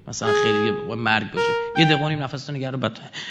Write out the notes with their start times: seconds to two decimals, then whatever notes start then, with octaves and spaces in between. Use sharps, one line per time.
0.24 G#4
1.37 A#4
1.76 G5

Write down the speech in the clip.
مثلا خیلی دیگه مرگ باشه. یه دقیقه نیم نفستون نگه بعد